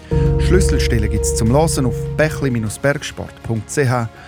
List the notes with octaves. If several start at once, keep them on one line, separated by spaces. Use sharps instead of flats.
G1 C#2 C#3 E3 A#4